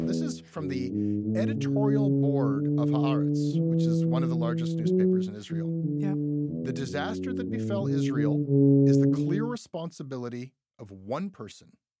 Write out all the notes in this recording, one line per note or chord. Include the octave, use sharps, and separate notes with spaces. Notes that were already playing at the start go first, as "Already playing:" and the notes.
Already playing: E2
F#2
G#2
A2
C#3
D3
E3
F#3
E3
D3
E2
F#2
A2
C#3
D3
C#3
D3